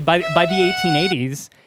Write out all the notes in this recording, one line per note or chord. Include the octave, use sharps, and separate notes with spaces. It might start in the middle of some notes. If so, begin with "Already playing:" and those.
E5
F#5